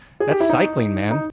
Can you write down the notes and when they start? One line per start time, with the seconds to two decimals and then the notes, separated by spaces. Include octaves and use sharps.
0.20 G#4
0.30 G4
0.40 E4
0.49 D#4
1.11 D#4